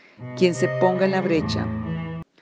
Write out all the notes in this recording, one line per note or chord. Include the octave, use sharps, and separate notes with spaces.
B2
C3 D#5
C#3 G3
E2 A2
E3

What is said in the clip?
quien se ponga en la brecha